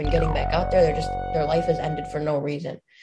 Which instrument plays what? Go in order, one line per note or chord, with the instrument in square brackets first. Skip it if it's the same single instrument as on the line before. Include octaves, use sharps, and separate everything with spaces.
[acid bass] F#1 [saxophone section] F#5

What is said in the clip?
and getting back out there they're just their life has ended for no reason